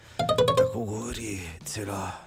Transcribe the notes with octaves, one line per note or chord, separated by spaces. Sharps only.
F5
D#5
B4
C#5
C5